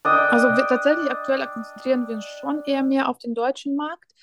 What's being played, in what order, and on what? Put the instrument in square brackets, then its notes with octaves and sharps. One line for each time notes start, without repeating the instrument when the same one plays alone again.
[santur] D4 D#5 G5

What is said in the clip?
Also wir, tatsächlich aktuell konzentrieren wir uns schon eher mehr auf den deutschen Markt.